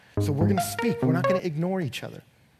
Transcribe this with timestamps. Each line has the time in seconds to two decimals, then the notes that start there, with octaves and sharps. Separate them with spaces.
0.17 G#2
0.41 G#2
0.58 F5
0.79 A#4
1.02 C3
1.24 C#5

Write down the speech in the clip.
So, we're going to speak. We're not going to ignore each other.